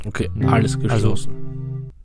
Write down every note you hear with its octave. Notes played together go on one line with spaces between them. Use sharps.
F2
C3 D#3 G4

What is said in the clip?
Okay, Nein. alles Also- geschlossen.